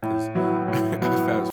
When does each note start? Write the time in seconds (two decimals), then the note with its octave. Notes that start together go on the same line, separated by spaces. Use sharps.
0.03 A2
0.35 F#3 B3 E4
0.68 A2
1.01 F#3 B3 E4
1.34 A2